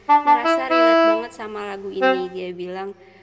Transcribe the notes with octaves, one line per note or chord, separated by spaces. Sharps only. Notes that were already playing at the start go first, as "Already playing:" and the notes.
D4
D4
E4
E4
C4